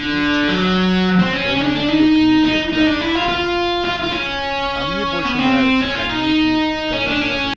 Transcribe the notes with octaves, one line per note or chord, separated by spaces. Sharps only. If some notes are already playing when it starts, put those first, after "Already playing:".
Already playing: D3
F#3
C4
C#4
C#4
D4
D4
D#4
D#4
D#4
D4
E4
F4
F4
F4
F4
C#4
B3
C4
C#4
F4
D#4
C#4
D4
C#4